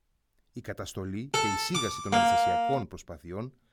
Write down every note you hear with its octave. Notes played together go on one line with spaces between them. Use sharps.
A4
D6
A#3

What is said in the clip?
Η καταστολή και η σίγαση των αντιστασιακών προσπαθειών